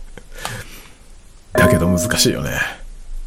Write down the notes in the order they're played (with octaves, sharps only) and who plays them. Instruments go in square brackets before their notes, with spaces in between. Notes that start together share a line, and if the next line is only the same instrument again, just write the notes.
[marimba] B3 [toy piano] F#4 D#5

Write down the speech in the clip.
だけど難しいよね。